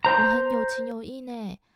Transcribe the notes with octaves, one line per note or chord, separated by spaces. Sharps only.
C5 A#5